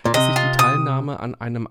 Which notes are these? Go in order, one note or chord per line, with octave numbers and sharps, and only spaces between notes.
A#2
C3 D#5
F4
D#6